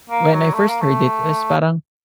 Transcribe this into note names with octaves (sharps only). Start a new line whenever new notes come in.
A#3
F#3
A3
A#3
A3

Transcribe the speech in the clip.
when I first heard it, is parang